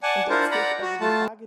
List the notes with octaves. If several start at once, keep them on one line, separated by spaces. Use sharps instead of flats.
D5 F#5 G#5 A5
D4 E4 F4 A#4 C5
D5 F#5 A#5 B5
F#4
A3 F4 A5